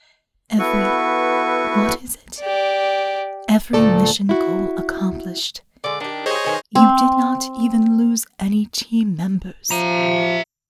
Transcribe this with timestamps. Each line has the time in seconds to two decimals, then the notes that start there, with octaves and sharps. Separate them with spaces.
0.59 B3 E4 F#4 A4 B4 C#6
2.40 G4 D5
3.73 D2 A#2 D#3 A3 A4 D5
4.29 E4 F#4
5.84 D3 G#3 D5
6.00 D#3 D4 G4
6.26 G#4 C5 C#5 D#5
6.46 D#3 B4 G#5
6.75 C4
9.71 F3 E5 A#5